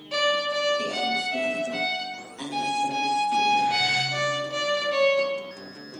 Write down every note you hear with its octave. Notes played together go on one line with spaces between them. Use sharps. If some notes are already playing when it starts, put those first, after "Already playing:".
D5
D5
F#5
E5
F#5
G#5
G#5
G#5
F#5
D5
D5
C#5